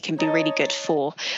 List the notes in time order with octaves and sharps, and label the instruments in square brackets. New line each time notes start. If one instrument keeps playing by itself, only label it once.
[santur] D#4 D#5 A5 [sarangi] C#5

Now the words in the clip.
can be really good for